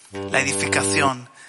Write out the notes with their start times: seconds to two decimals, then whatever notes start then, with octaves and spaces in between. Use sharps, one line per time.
0.13 G2
0.29 G2
0.46 G2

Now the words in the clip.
la edificación